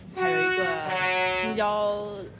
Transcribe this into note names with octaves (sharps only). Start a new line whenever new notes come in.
F#4
F#3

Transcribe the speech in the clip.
还有一个青椒